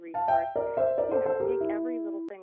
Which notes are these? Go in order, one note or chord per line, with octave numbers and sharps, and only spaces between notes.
F5 A5
E5 G5
A#4 D5
C5 E5
A#4 D5
A4 C5
A4 C5
G4 A#4
E4